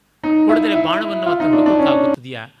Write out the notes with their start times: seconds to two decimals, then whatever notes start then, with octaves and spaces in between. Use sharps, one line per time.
0.23 D#4
0.49 E4
0.75 E4
1.26 F4
1.40 D#4
1.53 D4
1.66 D4
1.79 C#4